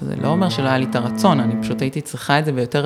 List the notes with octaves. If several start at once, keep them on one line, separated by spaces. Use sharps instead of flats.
A2
A#2
A2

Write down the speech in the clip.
זה לא אומר שלא היה לי את הרצון, אני פשוט הייתי צריכה את זה ביותר